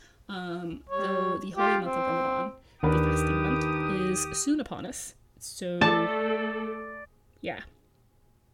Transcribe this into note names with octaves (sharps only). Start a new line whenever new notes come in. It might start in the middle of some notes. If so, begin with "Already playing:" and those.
G3 C#5
F4 G4
C4
D#2 D#3 D4 G4 A#4 B4 D#6
A3 A4 D5 A5